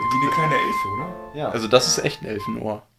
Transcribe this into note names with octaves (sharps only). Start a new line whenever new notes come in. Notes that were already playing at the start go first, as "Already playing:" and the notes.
Already playing: C6
F3 A#3 D#4
A2 F3 A3 A5
D#3 G3 A#3 D#4
C6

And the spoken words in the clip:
Wie eine kleine Elfe, oder? Ja. Also das ist echt ein Elfenohr.